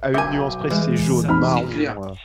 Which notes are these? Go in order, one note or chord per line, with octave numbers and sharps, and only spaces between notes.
B1 A#4 E5 G#5 D6 G6
E3 G#3
C#2
F2 C4 D#4 B5 F6